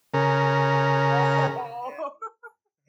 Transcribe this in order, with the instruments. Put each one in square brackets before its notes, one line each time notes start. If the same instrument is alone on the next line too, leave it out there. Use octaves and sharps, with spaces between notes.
[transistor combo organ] C#3 A#4